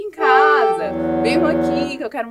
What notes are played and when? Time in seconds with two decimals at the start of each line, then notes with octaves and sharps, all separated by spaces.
0.20 G4 A4 G5
0.79 E2 F#3